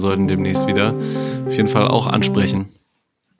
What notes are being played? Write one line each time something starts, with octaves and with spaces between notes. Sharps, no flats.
G3
D3
C4
C4
G4
D3
A3
C4
C3
G4
G4
C3
C3
G3
G3
C4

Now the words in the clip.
sollten demnächst wieder, auf jeden Fall auch ansprechen.